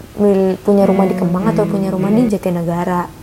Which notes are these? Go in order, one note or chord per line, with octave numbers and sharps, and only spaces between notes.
F#3 A#3
E3 G#3
D#3 F#3